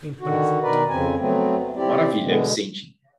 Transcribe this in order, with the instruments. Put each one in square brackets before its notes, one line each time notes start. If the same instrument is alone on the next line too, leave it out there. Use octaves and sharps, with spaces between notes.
[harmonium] D3 D#3 F#4
B2 D#3 A#4 B4 D5
F2 C#3 C4 G#5
F#3 A3 B3 C4
C4 E4 G4 D5
B2 D3 G#3 B3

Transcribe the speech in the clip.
empresa. Maravilha, Vicente.